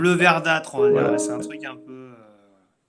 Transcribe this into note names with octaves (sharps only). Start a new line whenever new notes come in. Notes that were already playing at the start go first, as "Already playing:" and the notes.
C5 D5
G#4
D4
D#4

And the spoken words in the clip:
bleu verdâtre, on va dire. Ouais, C'est un truc un peu. euh,